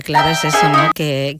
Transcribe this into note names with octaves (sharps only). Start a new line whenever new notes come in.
E5 G5 A#5
C#4 G#4 E5 G#5
D#4 E4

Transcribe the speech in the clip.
claro es eso, ¿no? Que,